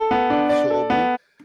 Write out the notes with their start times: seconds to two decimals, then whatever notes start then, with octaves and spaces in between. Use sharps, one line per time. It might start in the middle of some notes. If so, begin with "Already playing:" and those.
Already playing: A4
0.11 B3
0.30 D4
0.49 D5
0.70 A4
0.90 B3